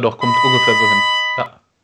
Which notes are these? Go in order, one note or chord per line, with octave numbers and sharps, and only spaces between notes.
D#5 B5